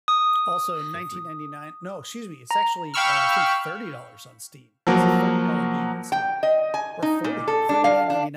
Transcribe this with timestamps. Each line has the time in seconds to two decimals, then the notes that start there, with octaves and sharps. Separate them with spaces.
0.08 D#6
2.51 A#5
2.94 F5 G5 B5 C#6 E6 F6
4.87 F3 F#3 A#3
6.12 G5
6.43 D#5
6.74 G#5
7.02 D#4
7.24 A#2
7.48 A4
7.69 D4
7.84 F5
8.10 D4